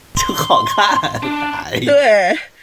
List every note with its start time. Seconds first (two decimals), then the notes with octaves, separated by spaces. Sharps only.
0.17 C6
1.23 D4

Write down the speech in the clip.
就好看，哎，对，